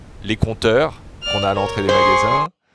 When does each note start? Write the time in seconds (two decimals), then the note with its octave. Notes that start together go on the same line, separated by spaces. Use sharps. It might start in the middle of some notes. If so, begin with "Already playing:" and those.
1.22 D5 F6
1.54 A#4 C#5
1.89 G#4 C5 C6 C#6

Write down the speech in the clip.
les compteurs qu'on a à l'entrée des magasins.